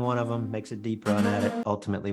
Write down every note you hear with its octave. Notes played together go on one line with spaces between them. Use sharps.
C4
G#3
G#3
A#3
A#3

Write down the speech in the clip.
one of them, makes a deep run at it, ultimately